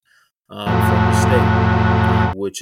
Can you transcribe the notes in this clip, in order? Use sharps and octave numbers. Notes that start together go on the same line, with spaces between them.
F2 A2 F#3